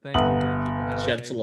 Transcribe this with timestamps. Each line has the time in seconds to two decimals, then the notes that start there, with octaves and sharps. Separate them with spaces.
0.14 G1 E5 F#5 A#5 D#6 F#7